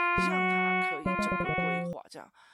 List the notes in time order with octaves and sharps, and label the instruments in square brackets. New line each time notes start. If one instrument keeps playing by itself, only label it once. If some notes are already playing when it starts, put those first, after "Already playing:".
Already playing: [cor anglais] F4
[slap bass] F#3
[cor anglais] F#4
[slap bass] F#3 [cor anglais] F4
[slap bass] G#3
F#3
F3
[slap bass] D#3 [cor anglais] F#4
[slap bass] F3